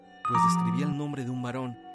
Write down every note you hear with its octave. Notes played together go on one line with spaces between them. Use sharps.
D#6
F3 A#5 D6